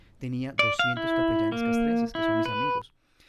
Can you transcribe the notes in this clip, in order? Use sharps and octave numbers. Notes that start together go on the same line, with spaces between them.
D5
F5
E4
A#3
E4
B4